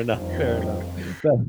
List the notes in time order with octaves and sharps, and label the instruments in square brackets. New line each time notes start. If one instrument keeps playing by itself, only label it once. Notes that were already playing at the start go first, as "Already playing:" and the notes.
[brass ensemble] G1 D#3 F3 [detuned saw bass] F2